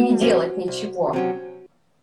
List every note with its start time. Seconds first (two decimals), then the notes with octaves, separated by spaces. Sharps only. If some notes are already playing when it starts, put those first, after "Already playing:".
Already playing: F#4
0.21 C3 F#3 C#4
0.68 C2
1.13 C3 F#3 C#4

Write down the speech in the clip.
не делать ничего,